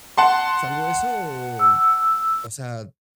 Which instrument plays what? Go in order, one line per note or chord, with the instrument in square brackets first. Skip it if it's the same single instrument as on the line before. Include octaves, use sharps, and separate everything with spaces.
[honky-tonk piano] F#5 A5 C6
[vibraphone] E6